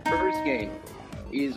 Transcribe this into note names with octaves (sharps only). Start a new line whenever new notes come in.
D#4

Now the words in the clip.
first game, is